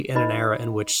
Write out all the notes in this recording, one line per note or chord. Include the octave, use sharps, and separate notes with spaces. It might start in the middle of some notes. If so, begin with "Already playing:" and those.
D#4 B4 D#5 B5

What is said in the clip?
in an era in which